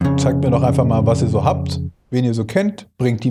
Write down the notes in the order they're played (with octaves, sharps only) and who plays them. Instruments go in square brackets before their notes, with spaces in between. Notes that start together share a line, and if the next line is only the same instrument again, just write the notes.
[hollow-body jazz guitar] F2 C#3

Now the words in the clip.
zeigt mir doch einfach mal, was ihr so habt, wen ihr so kennt, bringt die